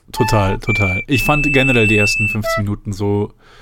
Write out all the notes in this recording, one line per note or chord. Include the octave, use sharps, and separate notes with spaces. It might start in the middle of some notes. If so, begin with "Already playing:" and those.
A5
D7
E7
E5